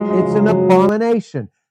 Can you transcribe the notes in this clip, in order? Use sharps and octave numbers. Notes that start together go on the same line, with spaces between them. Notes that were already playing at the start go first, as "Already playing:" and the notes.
Already playing: F3 F#3 G#3
G#3
C#3
F#3
F#3